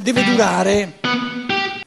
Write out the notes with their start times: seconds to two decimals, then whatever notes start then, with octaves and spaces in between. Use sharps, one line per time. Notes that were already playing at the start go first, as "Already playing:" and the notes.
0.17 G3
1.05 B3
1.50 G4